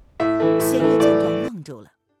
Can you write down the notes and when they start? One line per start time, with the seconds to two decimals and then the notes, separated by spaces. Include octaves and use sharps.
0.20 A2 E5
0.40 E3 A3
0.60 A2
0.80 E3 A3
1.00 A2 D5